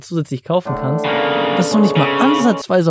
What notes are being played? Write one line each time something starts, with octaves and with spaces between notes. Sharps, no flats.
A2 D3
C#3 A#3 B3
C#3 G#3
C#3 E5 A#5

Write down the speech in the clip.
zusätzlich kaufen kannst. Das ist noch nicht mal ansatzweise